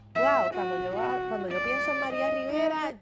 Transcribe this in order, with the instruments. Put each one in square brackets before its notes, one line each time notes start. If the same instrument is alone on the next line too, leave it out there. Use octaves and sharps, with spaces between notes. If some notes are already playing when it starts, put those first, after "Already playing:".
[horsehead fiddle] E5
F#4
F#4
D5
D#5
D#4